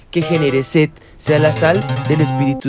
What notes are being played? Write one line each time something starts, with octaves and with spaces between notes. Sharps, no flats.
D#3
E3
E3
C#3
C3
A2
A2
G#2
C3
C#3
C3
C#3
C3
C#3
C3